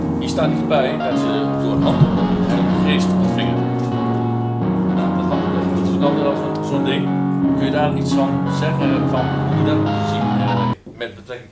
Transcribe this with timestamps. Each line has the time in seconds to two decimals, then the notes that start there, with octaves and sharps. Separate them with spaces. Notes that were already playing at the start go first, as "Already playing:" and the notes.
Already playing: F2 D#3 A#3 C#4
0.41 D#3 A#3 C#4 F#4
0.76 F#4
0.88 D#5
1.00 F5
1.11 C#3 G#3 C#4 D#5
1.82 F#2 F3 A#3 C#4 D#5
1.93 C#5
2.05 A#4
2.17 G#4
2.51 F#2 D#3 F#3 B3 D#4 F#4
2.69 F4
3.21 B2 A#3 C#4
3.56 F#4
3.92 A#2 G#3 C#4 F#4
4.61 F2 D#3 F#3 A#3 C#4
4.89 F#4
4.97 F4
5.31 F#2 F3 G#3 C#4 F#4
6.01 D#3 G#3 D#4 F#4
6.72 C#3 F#3 C#4
7.06 F#4
7.42 F2 C#3 G#3 D#4
8.11 F#2 C#3 F#3 C#4 C#5
8.46 B4
8.81 F2 C#3 G#3 D#4 D#5
9.16 F#5
9.51 G#2 D#3 G#3 D#4
9.86 F5
10.21 B2 G#3 B3 G#5
10.30 F#5
10.39 F5
10.48 A#5
10.57 B5